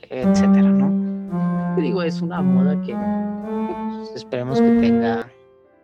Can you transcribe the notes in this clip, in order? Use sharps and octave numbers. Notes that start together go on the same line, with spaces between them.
G3
F3
F#3
G#3
A3
A#3